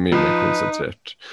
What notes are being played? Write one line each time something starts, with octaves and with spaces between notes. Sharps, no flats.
F3 D#4 B4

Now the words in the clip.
mye mer konsentrert.